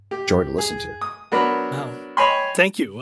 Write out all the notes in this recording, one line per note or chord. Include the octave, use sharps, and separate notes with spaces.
G4
G#4
D#6
F#3 B3 D4 A#4 B5
C#5 D#5 G5 G#5 B5 C6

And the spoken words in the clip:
joy to listen to. Wow. Thank you.